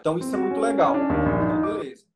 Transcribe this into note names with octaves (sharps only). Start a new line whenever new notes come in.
C4
F#4
C#4
C#4
D4
D#2
A#1
D#4
D6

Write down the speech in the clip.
Então isso é muito legal. Então, beleza.